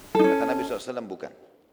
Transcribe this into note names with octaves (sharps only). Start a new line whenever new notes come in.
C#4 D#4 A4